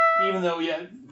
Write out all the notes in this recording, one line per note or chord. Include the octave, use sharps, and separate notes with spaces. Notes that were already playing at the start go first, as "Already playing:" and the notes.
Already playing: E5